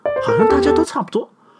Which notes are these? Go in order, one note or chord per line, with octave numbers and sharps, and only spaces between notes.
D5
C5
A#4
A4
E2 G4
A4